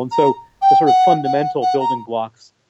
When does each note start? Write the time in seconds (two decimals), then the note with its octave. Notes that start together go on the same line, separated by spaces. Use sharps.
0.11 A#5
0.62 G5
0.86 F#5
1.24 F#5
1.62 F#5
1.79 A#5